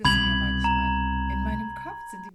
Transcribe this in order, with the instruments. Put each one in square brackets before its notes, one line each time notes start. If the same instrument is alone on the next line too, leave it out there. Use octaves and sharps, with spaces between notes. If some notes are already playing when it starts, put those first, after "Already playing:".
[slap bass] C2 B2 [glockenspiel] B5 G#6 F#7
[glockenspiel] A#5